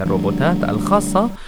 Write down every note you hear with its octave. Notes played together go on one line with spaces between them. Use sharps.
D2 F3 G3